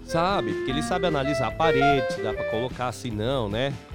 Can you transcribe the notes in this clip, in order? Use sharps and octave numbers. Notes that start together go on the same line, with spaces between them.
C5
F4
A#3
G4
E5
A#4
F5
C5
G4
D5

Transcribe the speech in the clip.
Sabe? Porque ele sabe analisar a parede, se dá pra colocar, se não, né?